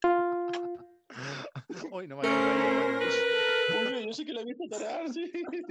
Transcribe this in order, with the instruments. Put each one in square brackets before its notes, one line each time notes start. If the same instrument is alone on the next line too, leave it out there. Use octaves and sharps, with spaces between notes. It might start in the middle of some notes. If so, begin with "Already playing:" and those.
[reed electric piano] F4
[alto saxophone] A3 [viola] C#4 C5 [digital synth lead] A#4
[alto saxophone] B4
[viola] A4